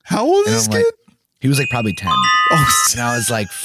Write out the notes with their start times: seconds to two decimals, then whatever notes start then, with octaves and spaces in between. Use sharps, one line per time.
1.54 D#7 F7
2.07 C6 D#6
2.22 A6 B6 F7 F#7
2.67 E6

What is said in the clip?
How old And is this I'm kid? Like, he was like probably ten. oh, And I was like,